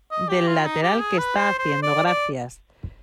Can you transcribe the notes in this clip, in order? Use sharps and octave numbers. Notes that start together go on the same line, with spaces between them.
D#5
G4
F4
D#4
G4
G#4
B4
C5
C5
D5
D5